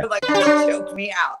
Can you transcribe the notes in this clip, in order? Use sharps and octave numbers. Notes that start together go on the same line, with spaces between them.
B4
D4
G4
C#5
D4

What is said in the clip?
they're like, they'll choke me out.